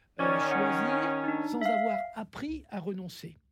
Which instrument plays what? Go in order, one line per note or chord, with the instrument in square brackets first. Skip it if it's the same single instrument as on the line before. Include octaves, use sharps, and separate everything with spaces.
[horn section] D#3 C#4 [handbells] C#5 D5 C#6
[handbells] F#5
D4 D#4
E5 F5